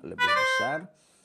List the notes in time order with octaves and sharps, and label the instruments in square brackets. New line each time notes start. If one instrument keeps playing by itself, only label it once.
[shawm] B4
D5
C5